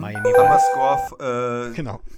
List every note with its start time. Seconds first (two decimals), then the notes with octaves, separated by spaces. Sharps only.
0.15 F#5
0.25 B4
0.34 G5